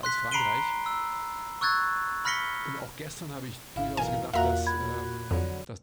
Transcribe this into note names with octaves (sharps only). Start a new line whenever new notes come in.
C6 F#6 B6
A#5 B5 C7 D7 D#7 G7
E6
C#6 E6 F#6 G#6 A6
B5 F6 A#6 B6 C#7 G7
G#1 E4 F5
B1 E2 A#4 G#5
E2 A#2 F#4 A#4 E5 F5 A#5 F#6
B5 G#6
F2 D3 F#3